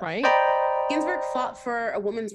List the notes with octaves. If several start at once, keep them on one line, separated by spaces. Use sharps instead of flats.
C5 D5 D#5 G5 A#5 B5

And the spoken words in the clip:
Right? Ginsburg fought for a woman's